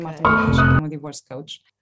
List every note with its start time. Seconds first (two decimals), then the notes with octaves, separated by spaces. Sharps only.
0.25 A3 C#6 F6
0.47 F1
0.58 D#6 F#6